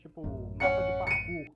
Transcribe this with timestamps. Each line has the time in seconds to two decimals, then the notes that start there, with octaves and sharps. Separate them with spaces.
0.24 A1 F#2
0.60 C#4 F#5 C#7
1.07 C#7 D#7